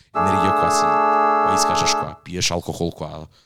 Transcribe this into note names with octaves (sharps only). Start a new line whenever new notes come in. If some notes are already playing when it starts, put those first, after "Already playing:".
A3 D4 G#4 E6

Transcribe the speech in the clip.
енергија, кога си кога искажаш, кога пиеш алкохол, кога